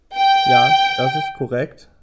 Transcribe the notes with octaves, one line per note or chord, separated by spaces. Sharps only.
G5